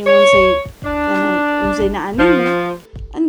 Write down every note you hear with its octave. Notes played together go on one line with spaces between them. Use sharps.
C#5
D4
F3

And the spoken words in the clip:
ni mo sa kanang unsay naani mo. And